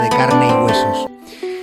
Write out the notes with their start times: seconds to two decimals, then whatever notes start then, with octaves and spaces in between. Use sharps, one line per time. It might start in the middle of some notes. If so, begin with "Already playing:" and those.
Already playing: A3
0.11 B3
0.30 D4
0.49 C4
0.68 A3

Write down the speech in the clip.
de carne y huesos.